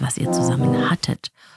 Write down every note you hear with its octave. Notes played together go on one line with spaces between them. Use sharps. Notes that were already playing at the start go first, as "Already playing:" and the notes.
F3 C4 D#4
C3 D#3 G3 B3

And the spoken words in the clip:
was ihr zusammen hattet,